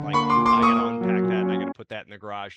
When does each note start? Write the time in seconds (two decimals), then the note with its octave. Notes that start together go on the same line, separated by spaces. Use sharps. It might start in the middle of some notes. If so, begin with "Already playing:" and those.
Already playing: D3
0.13 A#3 B5 C#6
0.30 C6 D6
0.35 A#2
0.46 C6 D6
0.57 A#3
0.62 C#6 D#6
0.79 A#3
1.01 F#3
1.22 A#2
1.43 C#4